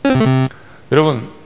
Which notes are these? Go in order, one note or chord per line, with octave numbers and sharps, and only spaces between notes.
C#4
C4
C3
A3
C3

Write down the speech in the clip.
여러분,